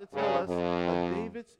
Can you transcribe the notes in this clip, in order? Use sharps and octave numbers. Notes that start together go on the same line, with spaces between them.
G2 C#3
F2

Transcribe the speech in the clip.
to tell us uh, David's